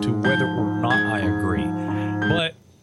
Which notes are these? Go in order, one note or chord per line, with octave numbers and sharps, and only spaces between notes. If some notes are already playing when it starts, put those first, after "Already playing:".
Already playing: G#2 G#3
F3 G6
G#2
G#3 G#6
G#2
F3
G#2
G#3 G6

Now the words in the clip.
to, whether or not I agree. But